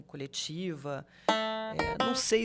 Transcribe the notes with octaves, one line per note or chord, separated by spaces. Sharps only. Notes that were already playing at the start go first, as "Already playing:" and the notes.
A3
A#4
C4